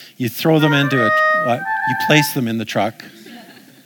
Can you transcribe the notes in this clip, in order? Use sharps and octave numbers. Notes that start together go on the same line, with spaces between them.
A#4
C5
D5
D#5
G5
A5
G5
A5
G5
A5
G5
A5